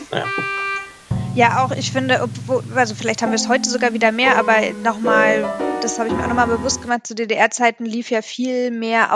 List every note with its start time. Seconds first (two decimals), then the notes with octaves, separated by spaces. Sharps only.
0.23 G4
1.11 A2 C3 F#3
3.26 A3 C4 C5 F#5 G5
4.22 G#3 B4 B5 C6 C#7
5.04 E3 G#3 C#4 B4 C#5 D5
5.43 D5 E5 B5
5.59 D4 D#4 F#4 A#4 D5
6.09 E2 G2 B2 C4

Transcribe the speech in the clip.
Naja. Ja, auch ich finde, obwohl, also vielleicht haben wir es heute sogar wieder mehr, aber nochmal, das habe ich mir auch nochmal bewusst gemacht, zu DDR-Zeiten lief ja viel mehr